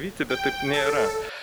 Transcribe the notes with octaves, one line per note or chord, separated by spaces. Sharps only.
G5
A4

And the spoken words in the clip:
vyti, bet taip nėra.